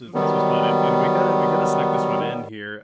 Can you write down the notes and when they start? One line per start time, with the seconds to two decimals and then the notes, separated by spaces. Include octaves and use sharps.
0.14 D#3 F#3 G3 B3